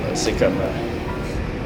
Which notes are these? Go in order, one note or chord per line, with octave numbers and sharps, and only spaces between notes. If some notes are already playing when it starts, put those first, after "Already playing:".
D#4 F4 F#4
D2 C#3 F3 B3 C5 A#6
D4 F4 D5 E5
F4
A#5 B5 F6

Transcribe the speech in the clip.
C'est comme.